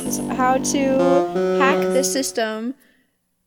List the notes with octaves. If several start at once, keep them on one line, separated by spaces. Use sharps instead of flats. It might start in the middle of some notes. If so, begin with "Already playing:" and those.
G1
F3
F#3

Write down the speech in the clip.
loans, how to hack Yes. the system,